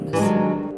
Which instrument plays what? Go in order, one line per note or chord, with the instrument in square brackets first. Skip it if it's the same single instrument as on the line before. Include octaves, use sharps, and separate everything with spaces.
[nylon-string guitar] E3
D4
G#3
F#3
D#3